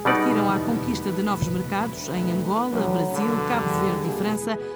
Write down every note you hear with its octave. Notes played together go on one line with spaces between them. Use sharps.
B2 G3 B3 D#4 D5 F#5
D2
D2 F#3
D3
G3
A#1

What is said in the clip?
partiram à conquista de novos mercados em Angola, Brasil, Cabo Verde e França.